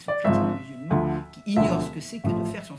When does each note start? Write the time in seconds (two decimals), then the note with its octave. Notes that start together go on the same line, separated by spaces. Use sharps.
0.08 D5
0.25 G#1 G#2 F3 E5
0.91 D2 D3 F3
1.56 E1 D2 D3 F3 E5
2.24 A1 A2 F3